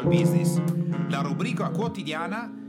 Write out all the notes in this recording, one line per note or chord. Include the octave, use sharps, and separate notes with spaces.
D3 E3 F3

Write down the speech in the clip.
il business, la rubrica quotidiana